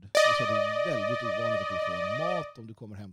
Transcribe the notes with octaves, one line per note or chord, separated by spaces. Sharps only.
D5 D#5